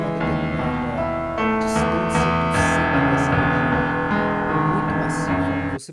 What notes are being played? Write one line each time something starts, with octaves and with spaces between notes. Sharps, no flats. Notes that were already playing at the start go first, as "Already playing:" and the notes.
Already playing: C#3 E3 G#3
D#2
B2
E4
A3
E2
E2
E1
C#3
E1
E2
G#3
D#3
E1
F#2